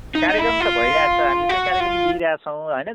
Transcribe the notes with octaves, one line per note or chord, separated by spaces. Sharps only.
D#4
D#4
E4
F4
F#4
F4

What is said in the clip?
कार्यक्रम त भइरहेछ हामीले चाहिँ कार्यक्रम दिइरहेछौँ होइन?